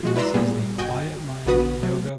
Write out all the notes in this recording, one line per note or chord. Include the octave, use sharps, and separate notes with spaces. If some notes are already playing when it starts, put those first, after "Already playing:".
F3 G#3 F#4
E4 B4 D5 A#5 C6 E6
A#2 G3 B3 G#4
G1 F#4 D#5 G5 G#5
A#1 D3 B3 F#4 B4 D#6
F#3 A3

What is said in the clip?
and this is the Quiet Mind Yoga